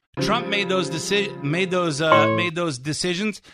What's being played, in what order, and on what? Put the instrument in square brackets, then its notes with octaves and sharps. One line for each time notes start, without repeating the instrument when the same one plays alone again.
[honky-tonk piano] C#3 F3 G3
[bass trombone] A2 [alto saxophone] C#5 [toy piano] C6